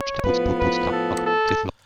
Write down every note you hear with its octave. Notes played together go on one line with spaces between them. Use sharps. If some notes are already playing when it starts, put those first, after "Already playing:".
Already playing: C#5
A2 F3 B3 B4
B4
A4
A4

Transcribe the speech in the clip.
4 puc puc pusta ok tyflo